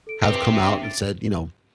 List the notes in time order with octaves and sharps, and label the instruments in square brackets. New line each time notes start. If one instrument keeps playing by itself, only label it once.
[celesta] A4 D7
[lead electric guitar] C4 G4 [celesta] B4
[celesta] D4 E5 D#7
A6 D7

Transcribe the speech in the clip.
have come out and said, you know,